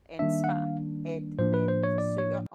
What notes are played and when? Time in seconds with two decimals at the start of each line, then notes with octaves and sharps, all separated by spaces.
0.19 D#3 G3 A#3 D4 E5
0.44 F#5
0.49 F5
1.39 A2 F3 A#3 D4 C5
1.54 B4
1.68 C5
1.83 C#5
1.98 D5
2.18 C#5